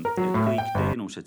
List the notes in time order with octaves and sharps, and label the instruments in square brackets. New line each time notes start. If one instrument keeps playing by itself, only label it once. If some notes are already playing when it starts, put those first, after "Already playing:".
[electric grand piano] A#4
F#3
A2
E5
G5
G1